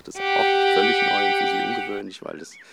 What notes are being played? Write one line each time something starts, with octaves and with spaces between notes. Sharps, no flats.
G4 F#5